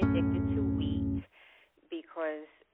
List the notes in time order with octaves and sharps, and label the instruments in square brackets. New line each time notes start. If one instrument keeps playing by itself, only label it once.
[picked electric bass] D1 F#2 A2 C#4